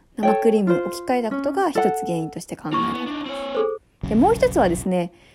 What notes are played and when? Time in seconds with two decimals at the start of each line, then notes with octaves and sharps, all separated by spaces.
0.23 A4 C#5 G5
0.67 F4 C5
1.31 C#4
1.75 A4 F#5
2.73 E3 A#3 E4 C#6
2.94 B3
3.07 D4 D#4
3.26 C4 C#5
3.55 G#4 A4 C5
4.03 E1 A#1 C#3 F#3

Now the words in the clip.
生クリームに置き換えたことが一つ原因として考えられます。で、もう一つはですね、